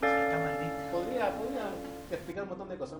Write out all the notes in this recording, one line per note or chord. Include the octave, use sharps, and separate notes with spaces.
C#4 A4 D5 F5 A6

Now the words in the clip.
eso. Está maldita. Podría, podría explicar un montón de cosas.